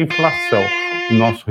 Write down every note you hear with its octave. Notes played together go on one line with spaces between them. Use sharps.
F4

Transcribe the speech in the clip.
inflação. O nosso